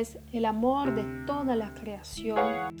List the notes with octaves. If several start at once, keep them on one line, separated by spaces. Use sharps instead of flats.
C3
G#4 B4 C#5 F5 F#5